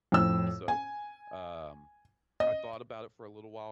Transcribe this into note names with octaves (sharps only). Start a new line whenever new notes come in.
F2 A2 E6
G#5
D#5